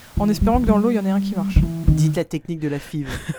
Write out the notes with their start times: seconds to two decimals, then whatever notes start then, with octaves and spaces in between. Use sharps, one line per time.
0.17 E3
0.41 G3
0.54 E3
0.67 G3
1.56 D#3
1.63 E3
1.88 D#3